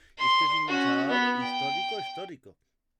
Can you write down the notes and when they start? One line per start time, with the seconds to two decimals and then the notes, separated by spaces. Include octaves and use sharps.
0.18 C6
0.68 C#4 F#4
1.08 B3
1.41 G5